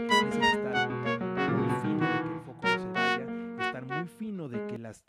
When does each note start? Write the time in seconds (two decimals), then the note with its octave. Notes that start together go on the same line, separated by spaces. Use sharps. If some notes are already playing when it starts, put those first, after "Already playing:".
Already playing: A#3
0.10 G#3 B5
0.20 G#3
0.31 A#3
0.42 G#3 A#5
0.52 G#3
0.74 B2 F#5
0.90 B2
1.05 A#3 C#5
1.21 F#3
1.37 C#3 F#4
1.48 A#2
1.58 B2
1.69 B2
1.84 D#3
2.00 E3 F#4
2.64 F#3 A#4
2.95 A#3 F#4
3.28 A#3
3.60 F#4
3.90 F#4
4.54 G#3